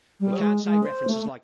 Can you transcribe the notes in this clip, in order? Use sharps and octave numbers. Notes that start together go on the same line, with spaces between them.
G3
G#3
G#3
C5
A3